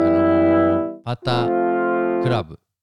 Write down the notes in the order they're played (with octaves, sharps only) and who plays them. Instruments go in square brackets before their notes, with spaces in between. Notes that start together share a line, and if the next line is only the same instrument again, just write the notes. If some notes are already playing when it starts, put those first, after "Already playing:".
Already playing: [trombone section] E3 G3 B3 E4
F3 A3 C4 F4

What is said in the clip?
あのーパタクラブ